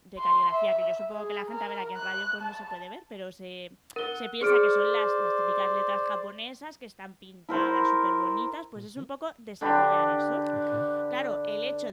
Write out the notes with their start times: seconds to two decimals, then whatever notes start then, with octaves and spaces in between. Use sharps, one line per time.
0.19 C6
0.52 E5
1.12 G#4
1.50 A#4
1.96 F#6
2.40 A5
3.96 A#4 F#5 G7
4.41 G#4 C5 D5 F6 D7
7.49 E4 A#4 C5
9.61 D3 D4 G4 B4